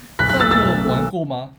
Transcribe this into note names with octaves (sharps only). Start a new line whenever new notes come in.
B1 F#6 B6
F#6 B6
B2 A3 E6 A6
E6 A6
B1
B2 A3